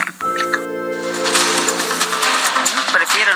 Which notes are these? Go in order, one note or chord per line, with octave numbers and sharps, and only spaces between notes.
A#1 A4 C5 E6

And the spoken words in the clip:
República. Prefiero